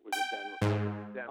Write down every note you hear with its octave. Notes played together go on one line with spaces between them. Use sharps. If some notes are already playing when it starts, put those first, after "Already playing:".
G5
G#2